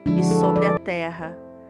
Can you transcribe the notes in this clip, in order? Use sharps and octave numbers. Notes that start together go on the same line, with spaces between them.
D3 F3 G#3 D4
F#4
A4
B4
D5